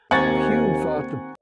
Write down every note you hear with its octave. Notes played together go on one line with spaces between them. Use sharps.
D#2 A#3 C4 F#5 G#5 A#5 C#6 A6